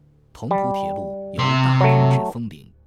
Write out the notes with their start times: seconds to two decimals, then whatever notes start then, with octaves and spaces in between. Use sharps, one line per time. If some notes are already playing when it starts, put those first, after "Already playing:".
0.51 G3
1.39 C3 C6
1.81 F#3 A3